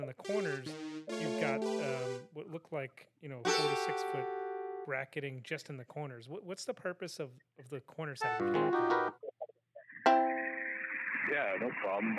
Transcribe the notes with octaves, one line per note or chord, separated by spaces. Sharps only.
G4
D#3
A3 F4 C#5
G4 B4
F#4 G4 A4
A4 F#5 A5
G2 F4 F#4
D#3 G#3 C4
D#4 F#4 G4
F#4 A#4 B4
C4 E4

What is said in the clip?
in the corners you've got um, what look like you know four to six foot bracketing just in the corners. What, what's the purpose of, of the corner setup if you got going on? Yeah, no problem.